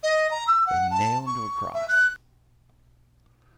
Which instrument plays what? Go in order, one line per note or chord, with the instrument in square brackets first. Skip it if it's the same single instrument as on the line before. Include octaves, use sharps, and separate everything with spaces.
[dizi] D#5
A#5
E6
F#5
A5
C#6
E5
F#6